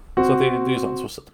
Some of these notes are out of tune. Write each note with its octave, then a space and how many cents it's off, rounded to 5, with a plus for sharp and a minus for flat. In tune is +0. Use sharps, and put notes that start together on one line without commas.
C4 -5 F#4 +0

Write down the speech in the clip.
så det, det är ju sant så sett.